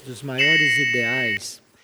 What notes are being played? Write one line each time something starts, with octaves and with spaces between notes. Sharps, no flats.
A#6 C7 C#7 E7 F#7